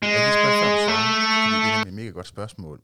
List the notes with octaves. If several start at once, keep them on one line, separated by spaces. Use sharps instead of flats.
G#3
A3